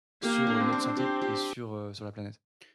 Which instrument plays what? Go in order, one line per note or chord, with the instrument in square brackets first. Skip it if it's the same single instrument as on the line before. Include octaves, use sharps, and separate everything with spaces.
[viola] A#3 [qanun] G4
[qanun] D4
[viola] C4
[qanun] D4
[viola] C4 [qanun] G4
[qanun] G4